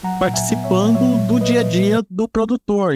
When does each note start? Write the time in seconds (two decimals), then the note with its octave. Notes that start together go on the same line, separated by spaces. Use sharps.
0.03 F#3 F#5 A#5
0.27 A#2
0.34 E5 G#5
0.49 B3
0.64 C#5 E5
0.72 A#2
0.95 F#3 C#5 E5
1.18 A#2
1.40 A#3 B4 D#5
1.64 A#2